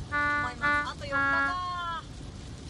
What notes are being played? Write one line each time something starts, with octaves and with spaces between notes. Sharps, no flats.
D4
D4
C#4